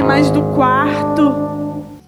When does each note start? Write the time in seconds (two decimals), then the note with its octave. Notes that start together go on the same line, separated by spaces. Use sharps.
0.01 G#1 G#2
0.79 D4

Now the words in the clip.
mais do quarto,